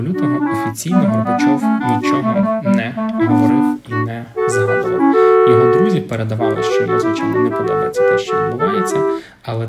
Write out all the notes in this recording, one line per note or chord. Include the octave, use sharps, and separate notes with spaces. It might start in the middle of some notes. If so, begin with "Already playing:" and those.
D4 F#4
D4
C#4 E4
G3 B3
G3
A3
G3 B3
B3 D4
A3 C#4
B3 D4
D4 F#4
A3
G3
A3
G3
A3
A3
E4
B3 D4
D4 F#4
F#4 A4
G4 B4
G4 B4
F#4 A4
C#4 E4
F#4 A4
E4 G4
F#4 A4
G4 B4
F#4 A4
E4 G4
C#4 E4
D4 F#4
E4 G4
F#4 A4
G4 B4
F#4 A4
A4
G4
F#4 A4
E4 G4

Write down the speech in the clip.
лютого офіційно Горбачов нічого не говорив і не згадував. Його друзі передавали, що йому, звичайно, не подобається те, що відбувається, але